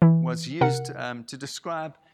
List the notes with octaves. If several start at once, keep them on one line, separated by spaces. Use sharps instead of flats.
E3
C3 A#4 F#5